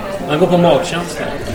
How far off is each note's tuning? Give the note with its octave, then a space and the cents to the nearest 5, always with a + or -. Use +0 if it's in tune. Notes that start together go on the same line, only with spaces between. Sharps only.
F3 +0 C4 +0